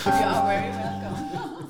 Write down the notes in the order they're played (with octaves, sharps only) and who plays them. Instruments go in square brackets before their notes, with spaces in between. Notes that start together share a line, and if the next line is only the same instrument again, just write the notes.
[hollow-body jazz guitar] G2 C#4 [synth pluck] G5